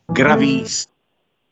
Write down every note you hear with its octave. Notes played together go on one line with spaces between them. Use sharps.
E3
A3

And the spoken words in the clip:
gravissimo